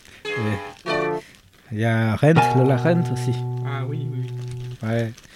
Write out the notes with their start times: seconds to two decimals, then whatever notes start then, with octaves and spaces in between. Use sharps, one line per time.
0.25 G2 G#4
0.86 D3 F3 A3 F#4 A4 D5
2.36 B2 A#4 G#5 A5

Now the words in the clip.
Et Il y a Rent, Lola Rent aussi. Ah oui, oui, oui. Ouais.